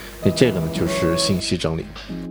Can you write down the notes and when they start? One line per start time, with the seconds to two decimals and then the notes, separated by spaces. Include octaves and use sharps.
0.19 C#2 E3
0.87 C#5